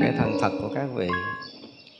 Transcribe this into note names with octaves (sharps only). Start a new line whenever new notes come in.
E3 A#3 C#4 G#4 G5 A6
C#4 D4 A#4 B4 C#5
C6 C#6 G#6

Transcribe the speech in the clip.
cái thân thật của các vị.